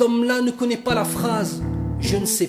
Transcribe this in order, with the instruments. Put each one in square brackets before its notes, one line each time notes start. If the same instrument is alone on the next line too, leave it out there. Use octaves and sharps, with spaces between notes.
[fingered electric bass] E3 B3
[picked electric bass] F3 G3
D2 A2 D4
[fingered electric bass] B2 F#3 A#3
A3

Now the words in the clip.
homme-là ne connaît pas la phrase je ne sais